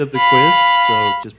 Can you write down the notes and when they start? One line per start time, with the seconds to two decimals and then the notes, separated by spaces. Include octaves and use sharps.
0.16 F5 B5